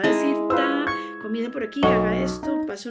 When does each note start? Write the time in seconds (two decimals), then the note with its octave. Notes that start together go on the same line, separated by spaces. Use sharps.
0.04 G#3 C4 D#4 E4
0.50 F4 B4 C5 E6
0.87 C#6 G#6
1.83 B1 A4 C#5 D#5 F#5
2.43 D#4